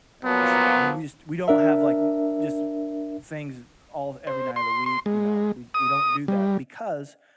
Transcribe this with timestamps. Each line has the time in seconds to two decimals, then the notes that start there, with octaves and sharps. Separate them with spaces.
0.24 A#2 F3 F#3 B3
1.48 D4 A#4 E5
4.27 C5
4.56 C6
4.86 C6
5.06 G#3
5.74 D#6
6.28 G3